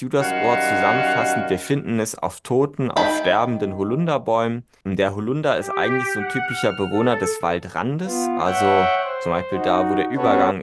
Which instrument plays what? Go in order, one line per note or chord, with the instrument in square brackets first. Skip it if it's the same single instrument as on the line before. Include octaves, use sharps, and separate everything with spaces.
[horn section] F#2 D#3 G3 F#4 F5
[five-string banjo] D#3 G5 A5 B5
[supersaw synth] G4
F#5
F6
A4
[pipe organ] B3 F4
C#5 E5 F#5 G5
C5
D#4 F#4
B3 C#4 F#4 A4 B4 C#5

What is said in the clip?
Judasohr zusammenfassend? Wir finden es auf toten, auf sterbenden Holunderbäumen. Der Holunder ist eigentlich so ein typischer Bewohner des Waldrandes, also zum Beispiel da, wo der Übergang